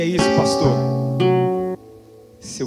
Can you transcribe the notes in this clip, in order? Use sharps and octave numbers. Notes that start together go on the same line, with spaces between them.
A3 C#4 G4
C3 A3
F#3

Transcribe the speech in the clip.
é isso, pastor? Seu